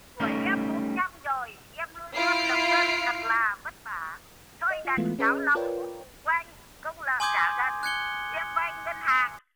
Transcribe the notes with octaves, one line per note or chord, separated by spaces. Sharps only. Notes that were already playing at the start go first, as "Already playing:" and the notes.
G3 A3 C#4 D#4
E4 F4 F6 C7 D7
D#5
F4
E3 G#3 A3 B3 F4
C#4 G#4 B4 C#5 D#5
F4 A#4 B4 C#5 D5 G5
G#5 C6 D6 D#6 G6 G#6
F#6 G#6 C#7 G7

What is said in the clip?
Tuổi em 45 rồi, em nuôi con độc thân thật là vất vả. Thôi đành cháo nóng hút vùng quanh, công lợ rã gần. Em vay ngân hàng,